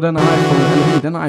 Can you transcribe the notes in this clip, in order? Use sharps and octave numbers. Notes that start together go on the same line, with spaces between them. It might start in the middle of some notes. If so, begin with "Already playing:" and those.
D3 E3 F#4